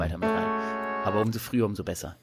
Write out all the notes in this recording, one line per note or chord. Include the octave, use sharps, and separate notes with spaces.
G#3 A3 C#4 F#4 C#5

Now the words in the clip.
weiter mit rein. Aber umso früher, umso besser.